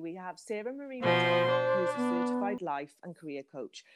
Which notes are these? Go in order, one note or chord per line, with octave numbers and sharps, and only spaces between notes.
B2 F3 C5 C6
D4
B3